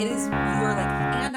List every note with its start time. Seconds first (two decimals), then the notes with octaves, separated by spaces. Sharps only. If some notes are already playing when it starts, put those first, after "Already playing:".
Already playing: G#3
0.10 C#4
0.32 C#2
0.54 C#2
0.78 C#2
1.00 C#2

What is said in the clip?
it is you're like, and